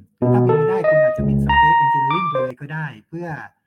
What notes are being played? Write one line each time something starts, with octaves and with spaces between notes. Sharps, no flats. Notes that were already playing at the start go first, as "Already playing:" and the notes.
B2
A4
D#5
C#2
A#5
D6
C5